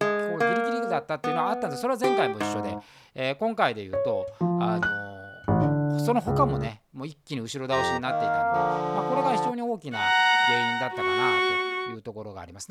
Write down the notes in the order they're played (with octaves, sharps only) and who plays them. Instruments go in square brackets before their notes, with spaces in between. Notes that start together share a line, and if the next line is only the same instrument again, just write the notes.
[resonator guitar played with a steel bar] G#3
A#3
B3
G4
G#2
[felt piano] C#5
F3
F#6
A1
D3
C#2
[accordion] F2 G4 A#5
[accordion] D#3 [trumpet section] A#3 F5
[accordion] D3 F3
[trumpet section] A5
[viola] F#5 A#5
F#4 C#6